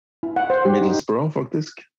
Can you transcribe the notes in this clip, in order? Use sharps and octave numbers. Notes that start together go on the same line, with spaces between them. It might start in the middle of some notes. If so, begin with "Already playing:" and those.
E4
F#5
C5
G4
D#4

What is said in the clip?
Middlesbrough, faktisk.